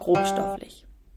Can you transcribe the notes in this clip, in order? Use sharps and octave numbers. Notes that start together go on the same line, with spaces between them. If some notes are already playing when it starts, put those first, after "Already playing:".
G3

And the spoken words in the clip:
grobstofflich.